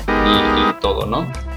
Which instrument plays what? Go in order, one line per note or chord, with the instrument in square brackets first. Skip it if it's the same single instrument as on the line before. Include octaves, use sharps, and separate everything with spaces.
[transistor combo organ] G#3 B3 D#4 G4 A#4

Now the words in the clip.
y, todo, ¿no?